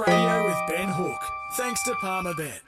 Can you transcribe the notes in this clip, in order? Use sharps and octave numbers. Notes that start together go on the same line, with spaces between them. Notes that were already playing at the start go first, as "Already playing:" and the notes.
F3 D#5 G5 B5 D6